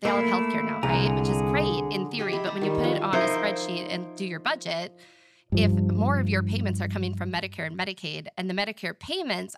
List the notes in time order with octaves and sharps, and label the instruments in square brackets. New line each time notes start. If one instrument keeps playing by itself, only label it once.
[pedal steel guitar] A3 E4 [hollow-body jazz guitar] A#3
[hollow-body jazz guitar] C2 [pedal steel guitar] D3 G#5 A#5 [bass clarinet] G#4
[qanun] G4 G#4 D#5
E5 B5
G4 A5 A#5
D#3 G3
F3 G#3 C#5
[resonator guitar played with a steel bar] F3 D#4 E4 A#4 C5
[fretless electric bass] G2 F3